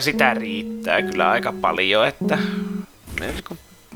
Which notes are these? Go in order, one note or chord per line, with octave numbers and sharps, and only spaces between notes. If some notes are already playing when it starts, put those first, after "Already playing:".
A3 A#4
G3 F#4 G#6
F#3 G#3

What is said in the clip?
sitä riittää kyllä aika paljon, että niinku